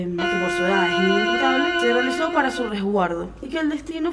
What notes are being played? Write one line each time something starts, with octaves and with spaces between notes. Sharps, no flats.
F4 F#6